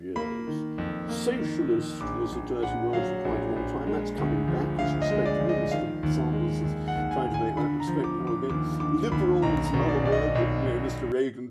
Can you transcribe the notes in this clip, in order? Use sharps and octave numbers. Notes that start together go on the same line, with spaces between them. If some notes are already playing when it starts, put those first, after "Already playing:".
A#3 B5
D#3
F2
A#3
D#3
D#3
A#1 D6
A#1
A#1 F#5
F#3 F5
A#1
A#1
G#3
D2
F3
D2 F5
D#5
G#3
D5
F3
D#5
D#3 F5
D#2
G#3
D#2
F#5
D#2
G#5
D#2
G#5
D3 B5
A#5
F3
D6
F3
D6
D#2 D6
D3 D6
D#2 B5
B1 A#5
A#5
B2
D5
B1 D5
D#5
B1
B1